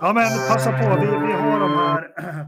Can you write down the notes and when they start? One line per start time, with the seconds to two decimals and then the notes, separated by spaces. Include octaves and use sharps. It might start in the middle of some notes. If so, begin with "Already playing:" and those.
0.18 C3 G5
0.53 A5
0.87 D3
1.21 A#5
1.55 C6